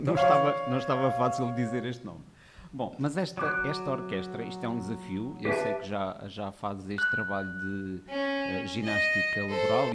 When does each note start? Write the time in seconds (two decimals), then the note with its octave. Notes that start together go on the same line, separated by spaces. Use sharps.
0.15 C#5 F5 C#6
3.37 F#3 D6 F#6
5.45 G4 B4 E5 A5
6.98 F#6
8.09 C#4
8.84 D#5
9.49 A4 C5